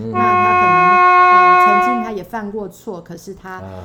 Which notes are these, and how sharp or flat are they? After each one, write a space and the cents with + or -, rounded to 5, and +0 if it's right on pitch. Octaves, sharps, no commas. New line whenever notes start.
F#4 -40